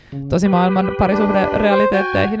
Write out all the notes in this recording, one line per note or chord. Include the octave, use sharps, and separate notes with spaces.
C#3
G4 B4
D4
C5
F#4 G5 G#5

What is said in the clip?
tosi maailman parisuhderealiteetteihin.